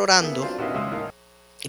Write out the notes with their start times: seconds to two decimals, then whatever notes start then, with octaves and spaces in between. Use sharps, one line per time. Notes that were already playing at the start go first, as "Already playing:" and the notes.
0.20 A#3 B3 E4 G#4
0.42 F#3 C4 D4 F4 C5
0.58 B2 D#3 C#4 E4 D#5 F5
0.74 C#2 G#3 E5 F5 C6 D#6
0.91 A2 D#3 A#3 D#5 F5